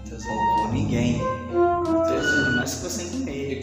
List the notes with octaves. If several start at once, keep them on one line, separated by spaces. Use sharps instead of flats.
A#5
G#1
C5
F4
E4
F#6